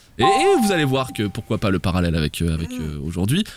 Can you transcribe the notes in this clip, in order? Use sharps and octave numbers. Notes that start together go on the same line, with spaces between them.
F5 G5 C6